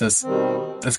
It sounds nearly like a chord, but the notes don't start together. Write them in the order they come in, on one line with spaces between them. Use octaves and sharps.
C4 D#3 G3 B2